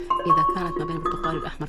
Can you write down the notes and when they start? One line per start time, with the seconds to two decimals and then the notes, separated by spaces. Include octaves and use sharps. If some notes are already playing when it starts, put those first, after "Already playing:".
Already playing: F4
0.10 C6
0.19 C#5
0.30 C#6
0.49 F4
0.76 F4
1.05 F4 D#6
1.24 D#6
1.33 F4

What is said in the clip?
إذا كانت ما بين البرتقالي والأحمر